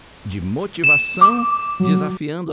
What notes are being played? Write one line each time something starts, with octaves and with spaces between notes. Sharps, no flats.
E7
D6
F#3